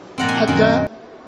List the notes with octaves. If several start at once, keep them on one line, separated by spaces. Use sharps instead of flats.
A#2 F3 C4 F#5 A#5
G#5 C6
F#2 D#3 F#3 A#3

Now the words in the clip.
حتى